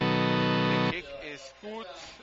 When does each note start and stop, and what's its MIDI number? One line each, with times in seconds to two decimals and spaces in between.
0.01 0.90 47
0.01 0.90 51
0.01 0.90 54
0.01 0.90 59
0.01 0.90 69